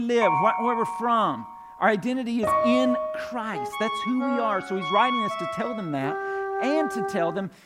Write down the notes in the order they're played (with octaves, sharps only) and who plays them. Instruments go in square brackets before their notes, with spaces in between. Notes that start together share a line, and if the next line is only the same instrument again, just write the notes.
[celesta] F#5 A#5 C6 C#6 C#7 D7
[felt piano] D#5 C#6
[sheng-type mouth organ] G#4
C#6
C#4
F#5
C#6
E5
[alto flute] G4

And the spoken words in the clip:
live, where we're from. Our identity is in Christ. That's who we are. So he's writing this to tell them that and to tell them